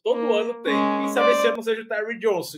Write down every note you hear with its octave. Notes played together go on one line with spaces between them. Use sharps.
A#3
G#3 C#4
C5 D5